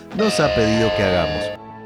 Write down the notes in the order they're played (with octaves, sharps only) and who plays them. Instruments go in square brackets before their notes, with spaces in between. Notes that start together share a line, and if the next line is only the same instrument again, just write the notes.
[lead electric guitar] C5 D#5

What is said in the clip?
nos ha pedido que hagamos.